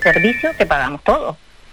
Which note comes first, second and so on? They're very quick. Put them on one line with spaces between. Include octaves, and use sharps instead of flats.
A6 C#7 A#6 D7